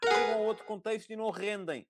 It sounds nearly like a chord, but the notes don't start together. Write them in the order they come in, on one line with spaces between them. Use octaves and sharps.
A#4 F#5 G#4 B4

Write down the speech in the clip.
Chegam a outro contexto e não rendem.